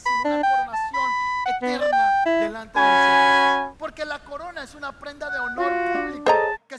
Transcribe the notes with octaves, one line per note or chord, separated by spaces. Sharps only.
B5
D4
G5
A5
B5
F#5
B3
D5
G5
E4
C#4 F#4 G#5 B5
F#5
F4 F#4
D4
G#4 A4 C5 C#5 D#5 A5 A#5